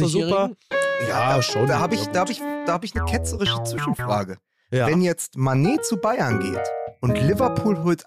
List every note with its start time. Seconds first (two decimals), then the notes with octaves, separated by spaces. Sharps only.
0.71 C#5
1.18 D#5
1.52 G#4
1.89 D4
2.38 D4
2.96 E2
3.46 A#2
3.78 D3
3.99 B2
5.64 G4 F#5 G5
5.78 A#4
6.30 F#2 C4 F#4 G4 F#6 C#7
6.54 A#4 D5 D#5 F5 F#5
7.07 E2 G#2 G#3 D#5
7.41 E3 C#5 G#5 D#6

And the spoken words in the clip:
das super. 30-Jährigen? Ja, da, schon. Da habe Ja, ich, da hab ich, da hab ich eine ketzerische Zwischenfrage. Ja. Wenn jetzt Manet zu Bayern geht und Liverpool holt